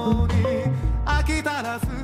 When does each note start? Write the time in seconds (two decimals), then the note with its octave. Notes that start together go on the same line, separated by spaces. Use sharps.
0.06 A3
0.19 E2
0.33 F#2
0.45 C5
0.65 C3
0.83 A1
1.12 C2